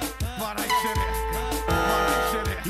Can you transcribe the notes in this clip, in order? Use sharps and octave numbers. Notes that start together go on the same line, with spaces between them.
A4 B5
E3 G3 D#5 F5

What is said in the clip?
varai xereca, varai xereca.